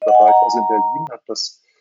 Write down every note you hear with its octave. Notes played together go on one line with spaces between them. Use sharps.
D#5
F#5
G#5
F#5
A#5